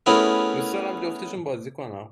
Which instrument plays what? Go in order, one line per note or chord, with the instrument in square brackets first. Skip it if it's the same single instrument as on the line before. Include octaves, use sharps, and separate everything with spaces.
[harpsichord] A3 B3 C#4 E4 G#4 A#4